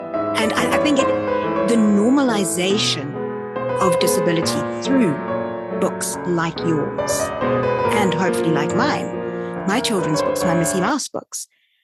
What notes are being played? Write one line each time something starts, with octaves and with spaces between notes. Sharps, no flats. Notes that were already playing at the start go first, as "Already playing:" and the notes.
Already playing: E3 G3 B3 D#5 E5
G#2 E5
D5
E3 G3 B3
C#5
G#2 C5
B4
E3 A3
C#5
G#2
E3 A3
B2
G#3 B3
B2 C5
B4
C5
G#3 B3
A#2
F#3 A3
A#2 C#5
F#3 A3
C#2
B2 G#3 B3
C#2 D5
D5
D#5
B2 G#3 B3 C5
B4
B4
A#2 A#4
F3 A#3
A#2
F3 A#3
D2
A#4
D3 G3 B4
C#5
C5
D2 C#5